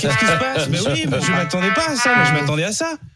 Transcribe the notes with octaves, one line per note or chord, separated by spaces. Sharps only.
A3
A3
A3
B3